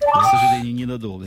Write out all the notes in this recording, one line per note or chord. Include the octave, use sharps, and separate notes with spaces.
D5
A5
D6
D#6
G5